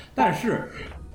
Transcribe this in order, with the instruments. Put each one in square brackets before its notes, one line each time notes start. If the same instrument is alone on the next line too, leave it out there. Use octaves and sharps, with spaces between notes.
[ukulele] A5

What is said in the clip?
但是，